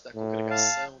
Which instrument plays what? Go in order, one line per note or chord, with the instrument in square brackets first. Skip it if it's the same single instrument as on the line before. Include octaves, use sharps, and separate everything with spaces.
[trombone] A2
[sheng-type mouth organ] F5 A5